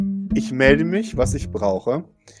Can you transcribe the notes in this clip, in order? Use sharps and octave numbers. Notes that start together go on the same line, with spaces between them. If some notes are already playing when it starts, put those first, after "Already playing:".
Already playing: G3
A3
A3
B2
G2
E2
F2